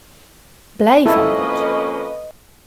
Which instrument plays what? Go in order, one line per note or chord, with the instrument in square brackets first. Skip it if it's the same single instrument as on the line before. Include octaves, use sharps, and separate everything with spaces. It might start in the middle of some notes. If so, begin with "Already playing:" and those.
[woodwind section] F2 A#3 C#4 [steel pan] E4 A4 [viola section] B4 D#5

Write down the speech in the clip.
blij van wordt.